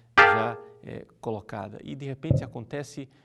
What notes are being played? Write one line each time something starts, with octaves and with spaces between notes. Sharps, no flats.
G4 G#4 A#4 F5 A5